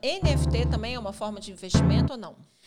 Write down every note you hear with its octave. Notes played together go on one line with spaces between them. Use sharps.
D2 C3 E3
E2 C#3 F3 A3